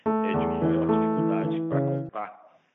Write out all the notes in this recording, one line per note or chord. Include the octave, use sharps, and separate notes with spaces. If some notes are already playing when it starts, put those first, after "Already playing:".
A3
E2
E3
A3
E3
E3
C#3